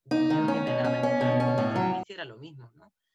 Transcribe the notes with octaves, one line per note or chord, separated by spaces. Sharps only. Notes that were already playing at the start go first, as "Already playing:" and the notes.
D#4
D#3
C#4
B2
C#4
C#4
B2
C#4
A2
F#3